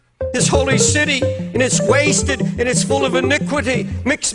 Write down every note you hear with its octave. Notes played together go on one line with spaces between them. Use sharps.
E2 C5
C3 E3 G3
E2 A4
C3 E3 G3 A4
A#4
G2
F3
G2 C5
F3
A2
E3 G3
D5
A2 C5
E3 G3 G4
E2 A4
G4
E3 G3
E2
E3 G3
G2 A4
G4
F3
F4
G2 G4
F3
F2
D3 G3
F2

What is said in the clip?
This holy city, and it's wasted and it's full of iniquity, mixed